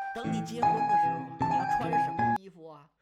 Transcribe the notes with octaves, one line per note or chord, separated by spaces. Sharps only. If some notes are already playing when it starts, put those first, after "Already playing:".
Already playing: G5
A2 E3
C3 E3 G#5
G#5
G#5
C3 E3
C3 E3 A5
G#5
G5
G#5
C3 E3
G#5
A#2 G#5